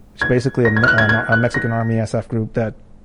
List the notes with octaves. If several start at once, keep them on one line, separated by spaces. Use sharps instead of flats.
G#6
A#6
G#6
F6
F#6
G#6
G#6
F#6
A#6